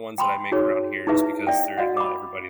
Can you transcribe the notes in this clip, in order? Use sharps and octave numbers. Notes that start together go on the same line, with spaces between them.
G5 B5 C6
D#4 F#4 G#4 C#5
D#4 E4 G#4 B4 E5
D5 E5 G5
F#4 D5 D#5 F5 F#5
B5 D6